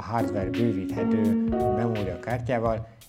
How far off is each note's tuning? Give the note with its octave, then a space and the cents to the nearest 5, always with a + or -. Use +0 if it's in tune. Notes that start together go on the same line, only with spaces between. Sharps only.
C#4 +0 F4 +40
A#3 -45 A#4 -40
F#4 +0 D#5 +0